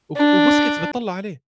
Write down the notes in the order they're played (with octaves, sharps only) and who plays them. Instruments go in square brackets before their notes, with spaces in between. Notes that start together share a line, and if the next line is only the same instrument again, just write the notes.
[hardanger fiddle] D4